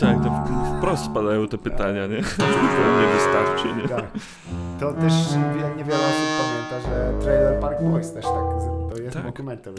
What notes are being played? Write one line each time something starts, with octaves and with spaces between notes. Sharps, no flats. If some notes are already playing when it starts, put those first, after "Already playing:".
D2
F#2 C#3
F2
E3
D3
D#3
G#1
D5
E3
E2 A#2 B4 F#5 G5 C6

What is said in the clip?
Tak, tam wprost spadają te pytania, nie? To wam nie wystarczy, nie? Tak. To też wie, niewiele osób pamięta, że Trailer Park Boys też tak, to jest Tak, dokumentary.